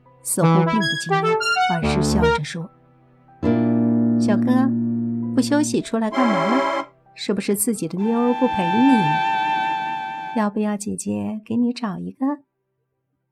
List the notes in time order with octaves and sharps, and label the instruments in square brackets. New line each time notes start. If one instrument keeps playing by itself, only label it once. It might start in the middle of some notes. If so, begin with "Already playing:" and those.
[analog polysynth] E3
E4
G#6
G4
A4
F6
F#5
D2
A#4
[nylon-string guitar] A#2 A#3 D4 E4
[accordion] G3 C#4 E4 C6
[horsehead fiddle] G5 A5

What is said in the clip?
似乎并不惊讶，而是笑着说：“小哥。”不休息出来干嘛呢？是不是自己的妞儿不陪你？要不要姐姐给你找一个？